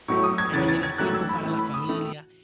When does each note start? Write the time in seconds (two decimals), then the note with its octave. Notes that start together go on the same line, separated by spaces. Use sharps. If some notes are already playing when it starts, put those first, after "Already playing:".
0.08 A2 F#3 A3 C#6
0.24 D#6
0.38 G#6
0.53 E2 C#3 E3 A6
0.68 A6
0.83 G#6
0.98 G#2 D#3 F#3 A3 F#6
1.14 E6
1.29 B5
1.44 A2 E3 A3
1.59 B5
1.74 D#6
1.89 D#3 A3